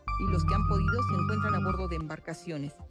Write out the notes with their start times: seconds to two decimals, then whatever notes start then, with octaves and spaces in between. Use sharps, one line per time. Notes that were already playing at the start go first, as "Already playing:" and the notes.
0.07 G1 D6
0.28 F2 D#3
0.48 G1 D#6
0.68 F2 D#3
0.88 G2 F6
0.99 D6
1.09 D3 G3 D#6
1.19 D#6
1.29 G2 F6
1.49 D3 G3 D#6
1.69 C2 D6